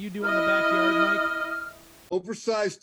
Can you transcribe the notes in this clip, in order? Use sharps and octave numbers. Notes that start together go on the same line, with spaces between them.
E4 D#5 F6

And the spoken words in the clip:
you do in the backyard, Mike? Oversized